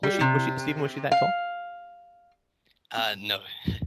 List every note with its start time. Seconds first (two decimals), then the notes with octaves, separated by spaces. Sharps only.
0.03 G3
0.21 C3
1.12 F5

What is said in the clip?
Was she he- was she he- stephen was she that tall Uh, no,